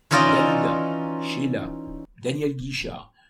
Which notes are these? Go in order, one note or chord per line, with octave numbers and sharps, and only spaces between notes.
E3 C#4 D#4 F4 D5 D#5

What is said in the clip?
Dalida, Sheila, Daniel Guichard,